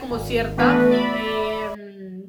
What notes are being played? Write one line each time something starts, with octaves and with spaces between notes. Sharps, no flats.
G#1
E3 A3 B3 D4 F#4 B4
D5 E5 B5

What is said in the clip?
como cierta... Eh,